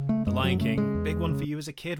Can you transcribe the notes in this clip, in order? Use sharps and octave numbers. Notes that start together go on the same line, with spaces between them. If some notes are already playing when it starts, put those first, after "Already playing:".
Already playing: C#3
A3
F#2 G#3
F#3
C#3 A3
G#3
E2
C#3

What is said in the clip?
The Lion King, big one for you as a kid.